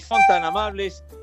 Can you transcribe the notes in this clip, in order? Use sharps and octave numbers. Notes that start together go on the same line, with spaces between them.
G5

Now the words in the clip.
son tan amables,